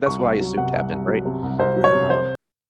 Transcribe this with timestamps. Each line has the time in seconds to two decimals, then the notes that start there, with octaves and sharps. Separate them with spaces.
0.06 C2 C#6
0.24 C2
0.40 F#3
0.57 C3 F#5
0.74 C2
0.92 C2
1.08 F#3
1.25 C3
1.42 C2
1.59 C2 C5
1.76 F#3
1.84 C#5
1.93 C3
2.10 C5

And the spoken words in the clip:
That's what I assumed happened, right? Yeah. Um,